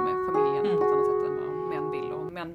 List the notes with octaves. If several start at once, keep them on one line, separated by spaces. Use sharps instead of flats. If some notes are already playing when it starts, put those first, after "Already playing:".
Already playing: F#4
G#4
F#4